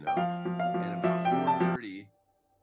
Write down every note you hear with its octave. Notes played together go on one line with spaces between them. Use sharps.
G5
F3 F5
F3
F5
F3
F3 E5
G5
C3
A5
F3